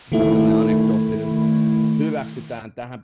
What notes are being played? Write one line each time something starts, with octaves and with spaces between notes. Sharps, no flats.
D#3 A3 E4